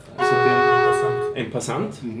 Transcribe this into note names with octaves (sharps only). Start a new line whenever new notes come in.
F#4 G#4